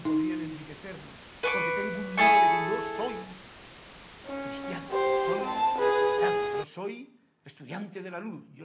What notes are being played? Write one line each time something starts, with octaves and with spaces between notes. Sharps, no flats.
D#4
B4 C#6 D6
E4 G#4 A4 C#6
C#4
G4 C5
C4 A5
G#4 B4
G#4